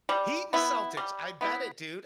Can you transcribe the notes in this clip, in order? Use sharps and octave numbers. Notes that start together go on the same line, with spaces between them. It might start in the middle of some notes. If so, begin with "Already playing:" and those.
G3
B3 E4
G3
B3 E4